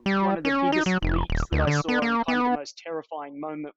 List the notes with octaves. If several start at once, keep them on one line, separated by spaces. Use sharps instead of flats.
G3
C#4
D#4
F#3
F1
D#1
D2
D3
B3
A#3
B3